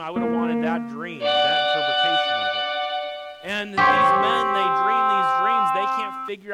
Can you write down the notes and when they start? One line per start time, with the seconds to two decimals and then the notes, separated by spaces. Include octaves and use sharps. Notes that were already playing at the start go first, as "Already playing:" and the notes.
0.16 A#3
1.21 D5 F#5
3.77 C4 G4 C5 C#5